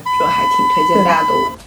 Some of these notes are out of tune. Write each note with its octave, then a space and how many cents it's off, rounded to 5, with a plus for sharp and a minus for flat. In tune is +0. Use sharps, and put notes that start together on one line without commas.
B5 +25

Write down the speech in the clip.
就还挺推荐大家都